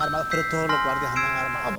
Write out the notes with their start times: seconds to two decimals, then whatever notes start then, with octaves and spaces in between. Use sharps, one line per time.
0.01 E6 G6
0.31 E6 G6 B6 C7
0.69 G#5 C6 F6 A#6
1.16 E6 G#6 C7 D7 E7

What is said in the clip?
armados, pero todos los guardias andan armados. No,